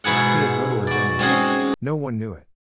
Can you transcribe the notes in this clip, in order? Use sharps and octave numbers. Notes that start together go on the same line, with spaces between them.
G#2 B2 E4 G#4 F#5
F#4 D5
G#3 C4 C#4 F#4 G#4